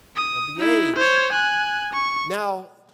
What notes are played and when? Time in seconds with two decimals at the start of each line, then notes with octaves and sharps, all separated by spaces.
0.15 D#6
0.57 D#4 E4
0.96 C5 C#5
1.33 G#5 F#6
1.93 C#6